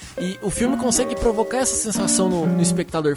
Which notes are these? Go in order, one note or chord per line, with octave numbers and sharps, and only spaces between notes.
C5
A#3 F#4 F5
D#4 G4 A#4 C#5
A#3 D4 E5
F3 G3 C#4 F4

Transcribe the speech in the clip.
e o filme consegue provocar essa sensação no, no espectador.